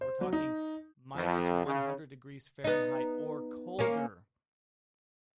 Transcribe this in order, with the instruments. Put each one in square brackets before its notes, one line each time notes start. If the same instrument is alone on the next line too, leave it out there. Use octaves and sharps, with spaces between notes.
[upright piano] C5
F#3
D#4
[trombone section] F2
C#3
[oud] B3 D#4
A#3 C#4